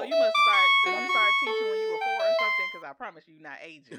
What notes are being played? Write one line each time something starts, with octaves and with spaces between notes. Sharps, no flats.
E5
D6
C#6
F#4
C#6
A4
G5
E5
C6